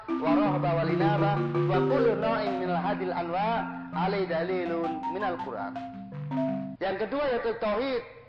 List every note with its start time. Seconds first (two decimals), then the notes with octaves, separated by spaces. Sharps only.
0.08 C4 E4
0.27 A#3 D4
0.46 D3
0.64 D3
0.82 F3
0.89 F4
1.00 D3 E4
1.18 D3 E4
1.36 A#3 F4
1.55 D3 F4
1.74 C4 G4
1.90 C4 C5
1.98 A#4
2.10 F3
2.22 D5
2.28 C4
2.46 C4 F5
2.65 F3
2.84 C4
3.01 C4
3.20 F3
3.38 F3
3.56 C4
3.74 C4
3.92 F3
4.11 F3
4.29 F3
4.48 C4
4.66 G3 F5
4.84 C4 G5
5.03 C4 A#5
5.20 C4 C6
5.39 G3 A5
5.58 C4
5.76 C4 F5
5.93 G3
6.12 D3
6.31 C4
6.37 E5
6.48 G3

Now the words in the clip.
wa rahba wal inaba wa kullu na'in min al hadil anwa alai dalilun min al Quran. Yang kedua yaitu tauhid